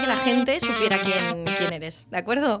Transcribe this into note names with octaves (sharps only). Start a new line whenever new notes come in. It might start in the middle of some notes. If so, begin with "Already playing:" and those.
Already playing: C4
A#3
A3
G3
G3
A#3
G3